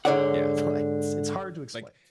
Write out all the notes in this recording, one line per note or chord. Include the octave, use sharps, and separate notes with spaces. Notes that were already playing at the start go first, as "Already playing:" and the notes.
G#2 D3 C#5 D5 E5 F#5